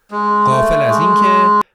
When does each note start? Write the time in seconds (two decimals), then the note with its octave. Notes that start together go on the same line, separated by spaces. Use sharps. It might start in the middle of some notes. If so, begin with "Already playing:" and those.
0.11 G#3
0.50 A3
0.87 G#3